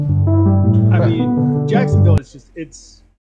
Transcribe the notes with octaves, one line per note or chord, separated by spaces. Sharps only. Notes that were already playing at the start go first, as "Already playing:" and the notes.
Already playing: D3
G2
E4
G3
A2
A2
B2
B3
D3
D3
G3
G2